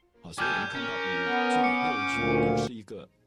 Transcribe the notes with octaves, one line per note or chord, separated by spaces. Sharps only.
G3 A4 G#5 D6 F6 G6
C#4 A#4
B3
D6 C#7
D2 A#2